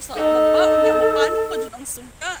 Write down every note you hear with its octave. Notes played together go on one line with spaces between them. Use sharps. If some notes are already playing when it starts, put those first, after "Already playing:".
D#4 A4